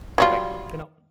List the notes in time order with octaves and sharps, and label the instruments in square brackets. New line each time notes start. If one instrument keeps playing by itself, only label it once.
[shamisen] F#3 G3 F4